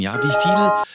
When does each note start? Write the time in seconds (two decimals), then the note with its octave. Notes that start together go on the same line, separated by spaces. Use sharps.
0.14 G#4 F6
0.29 D#5
0.35 G#5
0.45 D#5
0.55 C6
0.60 D#5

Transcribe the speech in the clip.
Ja, wie viel